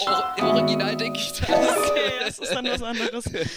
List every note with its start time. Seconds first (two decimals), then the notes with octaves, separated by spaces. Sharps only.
0.07 F#5 C6 E6
0.39 G#1 G#3 B3 F#4 E5 D#6
1.48 B3 E4 D5 D#5 A5
1.76 G#4 D5 D#6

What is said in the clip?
Da, or, original denke ich das. okay, das ist dann was anderes.